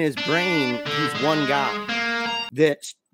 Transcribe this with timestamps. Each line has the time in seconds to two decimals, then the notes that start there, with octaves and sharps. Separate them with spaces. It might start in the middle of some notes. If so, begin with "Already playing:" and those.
0.17 D4
0.87 D3
1.15 G#3
1.89 A#3
2.26 A#5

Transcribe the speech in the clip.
his brain he's one guy, that